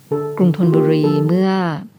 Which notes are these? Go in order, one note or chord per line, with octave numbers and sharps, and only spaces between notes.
D3 A4
D3
F4
A#3 G4
F3 A4